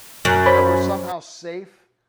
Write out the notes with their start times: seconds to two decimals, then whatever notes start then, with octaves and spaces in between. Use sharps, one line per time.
0.25 F#2
0.46 C5 C#5 B5